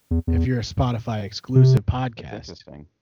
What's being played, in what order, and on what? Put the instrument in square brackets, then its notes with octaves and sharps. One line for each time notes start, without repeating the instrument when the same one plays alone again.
[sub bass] E2
E2
C3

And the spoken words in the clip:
if you're a Spotify exclusive podcast interesting.